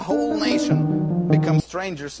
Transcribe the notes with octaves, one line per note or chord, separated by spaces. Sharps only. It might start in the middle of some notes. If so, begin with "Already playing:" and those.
D4
D#4
B3
D4
D#3
F#3
F3
D#3